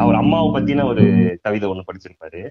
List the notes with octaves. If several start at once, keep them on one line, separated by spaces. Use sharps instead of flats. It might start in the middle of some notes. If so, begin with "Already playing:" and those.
Already playing: C2 A#2 F#3 A3 D4
A2 F#3 A#3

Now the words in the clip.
அவர் அம்மாவை பத்தின ஒரு கவிதை ஒண்ணு படிச்சிருப்பாரு.